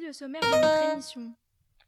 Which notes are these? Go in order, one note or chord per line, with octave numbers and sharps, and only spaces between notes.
A#4
D#5
D#4